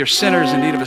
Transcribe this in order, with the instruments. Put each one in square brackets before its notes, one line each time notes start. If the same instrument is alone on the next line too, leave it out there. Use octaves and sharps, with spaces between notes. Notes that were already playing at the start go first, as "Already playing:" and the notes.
[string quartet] C4 C#4 F#4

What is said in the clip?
are sinners in need of a